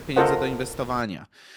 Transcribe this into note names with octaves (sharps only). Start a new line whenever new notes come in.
F4 A4 A#4 C5 D#5 F#5